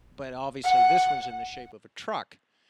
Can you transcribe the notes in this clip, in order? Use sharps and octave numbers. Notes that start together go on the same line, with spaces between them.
F#5